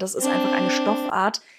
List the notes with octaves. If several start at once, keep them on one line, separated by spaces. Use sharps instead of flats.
C4 D4